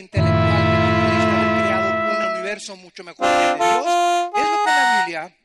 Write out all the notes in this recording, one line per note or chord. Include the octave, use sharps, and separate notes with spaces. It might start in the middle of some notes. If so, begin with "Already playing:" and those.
F#2 A2 D#3 A3 E4 F4 E5
C4 D4 F4
F4 A4
F4
G#4
F#5 A#5